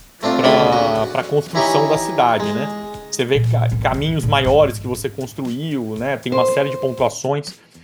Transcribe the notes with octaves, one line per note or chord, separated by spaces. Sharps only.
A3 C4 D4 F4
D2 C#3 D5 G#5 B5 D#6
F#4
E3 D#4 E4 G4 C#5 C#6
G#3
A#2
A1
D#3
A2
G#2
C5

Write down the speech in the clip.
para a construção da cidade, né? Você vê ca caminhos maiores que você construiu, né? Tem uma série de pontuações.